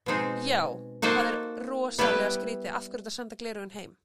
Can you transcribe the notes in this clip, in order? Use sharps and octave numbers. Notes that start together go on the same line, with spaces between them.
B2 G#3 C4 D#4
A#3 D#4 F#4 A4 C5
G3 B3 E4 G4 B4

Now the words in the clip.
Já, það er rosalega skrítið, af hverju þetta senda glerugun heim?